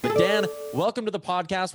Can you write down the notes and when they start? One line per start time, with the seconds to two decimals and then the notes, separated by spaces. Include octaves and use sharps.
0.04 G#4
0.10 A4
0.16 D5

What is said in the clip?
But Dan, welcome to the podcast.